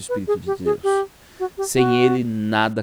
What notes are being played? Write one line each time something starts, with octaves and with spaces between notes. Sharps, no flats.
B4
G#4
G4
G#4
G4
F#4
G4
F#4